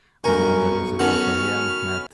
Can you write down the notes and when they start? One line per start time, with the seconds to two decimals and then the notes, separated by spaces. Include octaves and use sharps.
0.24 B1 G2 A#4 G#5 C#6
0.99 D#3 B3 C#4 F#4 A4 F6